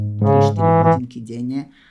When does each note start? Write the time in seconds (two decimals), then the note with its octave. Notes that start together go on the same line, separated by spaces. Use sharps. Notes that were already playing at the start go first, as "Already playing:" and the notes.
Already playing: G#2
0.22 G#2 C#3
0.57 E3
0.84 E3